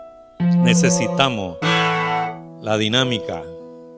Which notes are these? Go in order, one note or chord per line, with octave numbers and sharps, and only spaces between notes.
F3
A2 E3 F#5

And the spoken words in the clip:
necesitamos la dinámica